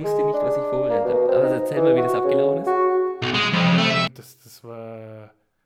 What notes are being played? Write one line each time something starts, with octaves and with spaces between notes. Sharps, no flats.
G#3
D4
A#3
B2
C4
D#4
E3
F#4
C#3
F#4
B1
G#3
F2
A3
E5